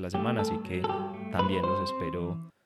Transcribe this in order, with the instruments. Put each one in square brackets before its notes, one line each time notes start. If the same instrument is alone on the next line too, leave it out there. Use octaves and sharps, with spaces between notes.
[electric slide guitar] A3 [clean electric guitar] G4
[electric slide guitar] G2 [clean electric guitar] A4
[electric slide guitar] F#3
[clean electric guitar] A4
[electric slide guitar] G2 [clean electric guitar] G4
[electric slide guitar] A3
[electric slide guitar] G2 [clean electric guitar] B4
[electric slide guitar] G3 [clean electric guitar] C5
[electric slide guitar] C4
E3